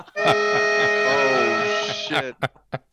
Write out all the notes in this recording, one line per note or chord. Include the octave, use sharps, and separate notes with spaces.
G#3 D#5 E5